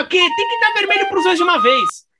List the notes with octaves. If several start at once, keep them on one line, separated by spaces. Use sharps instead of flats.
C6
A#5
F5
G5
A#5
D#6
F6
D#6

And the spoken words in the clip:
o quê, tem que dar vermelho para os dois de uma vez.